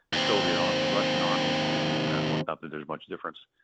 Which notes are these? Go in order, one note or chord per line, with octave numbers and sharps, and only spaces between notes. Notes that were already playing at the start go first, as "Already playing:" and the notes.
D#2 C4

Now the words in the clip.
Soviet army, the Russian army, excuse me. Not, not that there's much difference.